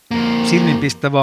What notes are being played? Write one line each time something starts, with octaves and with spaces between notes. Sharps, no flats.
F2 A#3